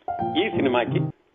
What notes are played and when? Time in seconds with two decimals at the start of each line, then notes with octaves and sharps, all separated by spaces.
0.08 F5
0.19 A#2 F3 G5
0.53 A#2 F3
0.87 C3 D#3